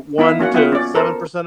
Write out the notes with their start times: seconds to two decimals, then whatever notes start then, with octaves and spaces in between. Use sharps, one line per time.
0.18 B3 D#4 E4 E5 F5
0.39 A#3 C#4 F#4 F#5
0.54 B3 F4 E5 F#5 G5
0.72 C#4 D5
0.94 A4 A#4 C5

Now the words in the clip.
one to seven percent